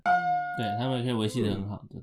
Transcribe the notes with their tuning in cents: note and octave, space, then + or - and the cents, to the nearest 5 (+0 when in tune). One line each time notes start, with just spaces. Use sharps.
F5 +40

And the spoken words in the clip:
嗯，对他们也可以维系的很好的。